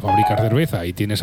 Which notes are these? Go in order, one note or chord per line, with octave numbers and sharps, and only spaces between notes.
G#5
F#5
E5